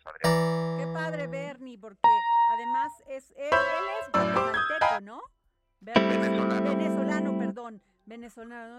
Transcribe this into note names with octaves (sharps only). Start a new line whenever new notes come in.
E3 D5 A#5
A#5
C5 C#5 E5 B5 G6
F#2 A2 D5 E6
G4 C5 D6
D#6 G6 G#6
D#5 F5 G5 G#5 A#5 B5
G3 A3 C4 E4